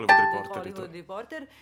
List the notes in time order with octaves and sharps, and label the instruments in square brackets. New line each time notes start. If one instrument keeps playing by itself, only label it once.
[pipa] G4 A5